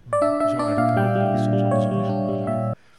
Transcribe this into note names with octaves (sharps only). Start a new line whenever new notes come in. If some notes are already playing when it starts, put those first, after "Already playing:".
D5
D4 E5
D4 E5
D4 D5
A#2 F5
G3 G5
G3
A#2
G3
A#2 C#5
G3
D4
G3
A#2 E5